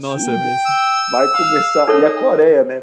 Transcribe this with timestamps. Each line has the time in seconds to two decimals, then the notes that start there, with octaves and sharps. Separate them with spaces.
0.10 G5
0.65 E6
1.35 F5
1.87 D#4 A4 C#5 D#5